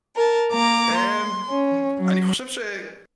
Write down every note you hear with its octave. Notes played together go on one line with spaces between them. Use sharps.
A#4 A5
A#3 A#5 D6
C6
C#4
F#3